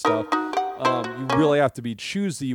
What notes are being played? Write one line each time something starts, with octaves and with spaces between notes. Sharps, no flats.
D#4 A#4 B4
D#4 F#4
G4 F#5
E4 C5
F#4
A#3 C#4